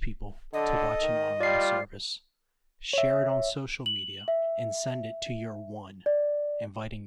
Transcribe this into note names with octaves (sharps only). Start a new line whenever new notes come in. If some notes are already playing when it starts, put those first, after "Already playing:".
D3 A4 D#5
D#3
G3 F4 D5 C7
C#5 E5
F#7
E5
D5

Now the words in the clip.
people to watch an online service share it on social media, and send it to your one, inviting